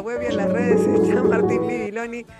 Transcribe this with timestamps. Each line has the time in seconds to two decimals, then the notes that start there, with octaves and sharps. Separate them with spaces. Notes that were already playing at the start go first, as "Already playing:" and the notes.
0.16 D5
0.28 G#2 F#3 C#5
0.42 C#5
0.56 G#2 F#3 B4
0.71 G#4
0.85 G#2 F#3 E4
0.95 G#4
1.00 F#4
1.14 G#2 F#3 G#4
1.25 G#4
1.28 F#4
1.43 A2 E3 F#4
1.52 B4